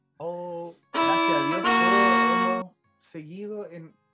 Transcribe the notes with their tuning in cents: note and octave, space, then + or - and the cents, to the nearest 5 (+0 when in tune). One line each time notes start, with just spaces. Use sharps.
E4 +0 D5 -25
A#3 -10 F#4 +0